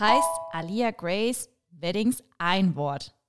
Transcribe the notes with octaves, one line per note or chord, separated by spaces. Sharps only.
E5 G#5 B5 C#6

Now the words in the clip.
Heißt Alia Grace Weddings ein Wort.